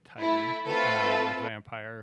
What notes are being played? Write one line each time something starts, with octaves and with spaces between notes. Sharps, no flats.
A3 E4
A3 C4 F4 A4 B4